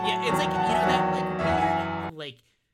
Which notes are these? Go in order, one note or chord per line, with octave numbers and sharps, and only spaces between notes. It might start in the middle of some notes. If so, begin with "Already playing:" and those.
Already playing: A2 F#3 F#5 A5 C#6
E2 D#3 F#3
F#5 A5
E5 G#5
E2 D#3 F#3 F#5
F#2 E3 E5
F#5
E5 G#5